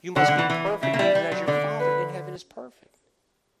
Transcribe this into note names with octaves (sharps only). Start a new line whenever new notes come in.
D3 F#5
D3
E3
E3
C#3 E5
A#3
G3
G3
F#3
D3 D5
B4